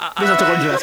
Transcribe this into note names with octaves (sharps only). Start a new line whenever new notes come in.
F#4 B4 E5